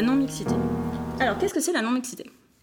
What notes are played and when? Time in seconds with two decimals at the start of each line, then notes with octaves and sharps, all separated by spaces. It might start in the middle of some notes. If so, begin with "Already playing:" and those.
Already playing: D#3
0.46 E2 B2 G3 A#3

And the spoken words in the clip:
non-mixité. Alors, qu'est-ce que c'est la non-mixité?